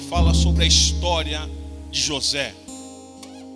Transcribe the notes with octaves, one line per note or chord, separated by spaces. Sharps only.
D2 E3 F3 C4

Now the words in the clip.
fala sobre a história de José